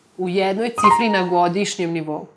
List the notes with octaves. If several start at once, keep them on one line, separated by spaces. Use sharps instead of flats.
D#6
C6
A#5